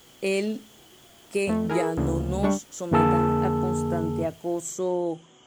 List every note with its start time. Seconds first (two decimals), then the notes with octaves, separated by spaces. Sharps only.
1.47 F2 A3
1.70 E4 G#4 A#4
1.97 D2 C#3 A#3
2.43 G3 D4 C#6
2.91 F2 D3 A#3 G#4 A5 E6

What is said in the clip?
el que ya no nos sometan a constante acoso